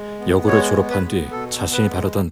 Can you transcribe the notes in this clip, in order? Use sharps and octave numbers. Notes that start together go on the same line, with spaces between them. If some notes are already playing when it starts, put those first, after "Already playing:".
Already playing: G#3
B3
G#3 C#5
B3
B4
B3
B2 A4
B3
B4
G#3